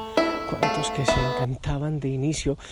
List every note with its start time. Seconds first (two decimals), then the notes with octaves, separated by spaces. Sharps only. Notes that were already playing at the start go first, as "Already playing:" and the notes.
Already playing: A3
0.17 E4 E5
0.63 A3 F5
1.08 B3 E5